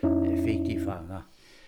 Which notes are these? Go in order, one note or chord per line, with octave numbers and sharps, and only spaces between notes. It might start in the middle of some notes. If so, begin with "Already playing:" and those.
F2 C#4 D#4 E4